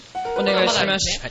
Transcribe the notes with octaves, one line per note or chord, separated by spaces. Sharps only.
F#5
A#4
B4
D5
B4
B4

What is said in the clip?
お願いします。